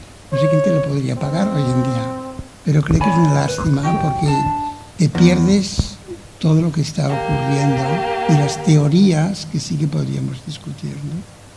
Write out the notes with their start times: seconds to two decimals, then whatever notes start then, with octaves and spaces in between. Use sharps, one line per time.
0.32 C#5
1.16 C4
3.01 C#5 D5 G#5 B5
3.48 B4
3.83 F#4 G4 G5
4.26 D4 A5
5.15 E2
7.08 A#3 G4